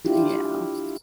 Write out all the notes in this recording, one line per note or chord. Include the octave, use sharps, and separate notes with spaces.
D4 E4 F4 G4